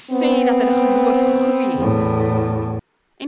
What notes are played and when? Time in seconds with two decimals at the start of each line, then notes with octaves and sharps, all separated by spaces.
0.11 B3 C4
1.76 E2 A2